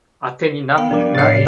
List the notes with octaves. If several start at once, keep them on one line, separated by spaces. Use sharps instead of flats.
B3 F5 G5
F3 D4 A#4 D5
A2 C#5 A6 C7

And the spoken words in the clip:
当てになんないです。